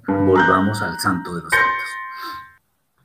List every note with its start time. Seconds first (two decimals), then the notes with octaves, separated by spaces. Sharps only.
0.08 G2
0.35 A#5 F#6 G6
1.52 C6 G6 A6 A#6 C#7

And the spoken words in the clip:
volvamos al santo de los santos.